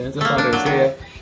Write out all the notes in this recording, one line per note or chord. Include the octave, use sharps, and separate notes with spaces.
A3 A#3
D4
F#3
D#3